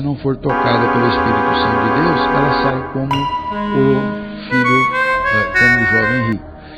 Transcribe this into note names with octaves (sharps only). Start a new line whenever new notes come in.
B3 C#4 F4 G4 G#4
B5 F7
G#3
B4
C#6
C5
C#5
F#4
F#4
C5